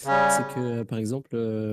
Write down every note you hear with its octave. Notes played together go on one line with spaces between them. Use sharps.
C#3 G3 C#4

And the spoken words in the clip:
c'est que, par exemple,